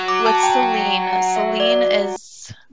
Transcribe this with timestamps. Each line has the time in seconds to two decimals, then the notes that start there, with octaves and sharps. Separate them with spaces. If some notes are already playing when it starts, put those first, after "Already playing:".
Already playing: F#3
0.08 D6
0.26 A5
0.43 G5
1.13 F#5
1.36 E5
1.60 D5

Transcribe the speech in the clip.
with Celine, Celine is